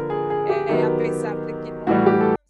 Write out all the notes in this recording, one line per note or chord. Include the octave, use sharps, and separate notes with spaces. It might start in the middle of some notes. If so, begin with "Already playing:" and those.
Already playing: D3 F3 A#3 A#4 B4
G#4
G#4
G4
D#3 F#3 B3
A2 E3 G3 F#4
G4
A4